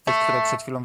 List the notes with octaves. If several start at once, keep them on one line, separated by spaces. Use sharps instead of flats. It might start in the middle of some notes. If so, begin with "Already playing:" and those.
A3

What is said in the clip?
tych, które przed chwilą